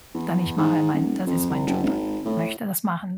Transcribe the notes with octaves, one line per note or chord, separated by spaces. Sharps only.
E2
G#2
D#1
F2
C2
F#1
G#1
A2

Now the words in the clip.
dann ich mache mein, das ist mein Job, möchte das machen.